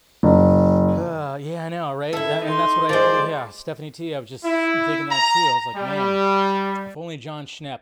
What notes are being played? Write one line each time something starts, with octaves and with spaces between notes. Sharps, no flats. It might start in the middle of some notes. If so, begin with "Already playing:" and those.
F#1
E4 A4 E5
D#4 C6
F3 G#3 C5 D5
E4
A#5
G3